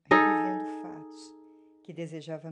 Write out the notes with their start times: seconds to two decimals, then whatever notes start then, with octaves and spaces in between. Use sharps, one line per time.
0.11 D#4 G#4 A4 D#5